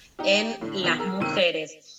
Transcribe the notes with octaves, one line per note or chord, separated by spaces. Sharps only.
D#4 G4
A2 D3
B2 D#3 F3 B3
G#4 A#4 E6
G1 C#2 C3 D#3 E6 D#7